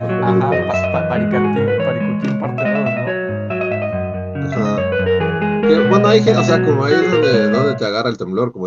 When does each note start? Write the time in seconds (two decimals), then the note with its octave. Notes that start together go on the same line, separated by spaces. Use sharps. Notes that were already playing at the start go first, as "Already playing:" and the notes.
Already playing: A#2 D#5
0.09 F#3
0.31 A#2
0.52 F#2 D#5
0.62 D#5
0.73 F#2 E5
0.84 D#5
0.94 E3
1.16 G#3
1.32 G#2 F#4
1.44 G#4
1.56 G#2 A#4
1.68 B4
1.79 E3 C#5
2.00 G#3
2.22 G#3
2.44 B2
2.58 E5
2.65 G#3 D#5
2.75 E5
2.86 B2 E5
2.97 D#5
3.07 F#3 C#5
3.29 G#2
3.50 F#3 E5
3.61 D#5
3.71 G#2 E5
3.82 D#5
3.93 F#2
4.14 F#2
4.35 C#3
4.52 G#3 E5
4.65 D#5
4.78 F#2 C#5
4.92 B4
4.99 F#2
5.06 A#4
5.20 E3 G#4
5.41 G#3 G#4
5.63 G#3 A#4
5.77 B4
5.84 B2
5.91 D#5
6.05 G#3 C#5
6.27 B2 D#5
6.38 E5
6.48 F#3
6.69 A#2
6.91 F#3 F#4
7.02 G#4
7.12 A#2 A#4
7.23 B4
7.33 G#3 C#5
7.54 A#2 E5